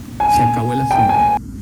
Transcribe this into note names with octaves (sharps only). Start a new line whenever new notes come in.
G#5
G5
G#5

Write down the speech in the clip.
Se acabó el asunto.